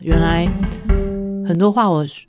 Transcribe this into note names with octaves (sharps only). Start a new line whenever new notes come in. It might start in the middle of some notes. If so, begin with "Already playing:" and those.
G3
A3
G3
A3
G3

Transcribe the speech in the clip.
原来很多画我。